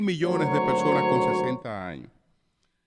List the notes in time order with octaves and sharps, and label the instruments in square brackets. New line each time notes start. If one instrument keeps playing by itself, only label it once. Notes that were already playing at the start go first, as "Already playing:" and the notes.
[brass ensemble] G#1 D2 F#3 C5 C#5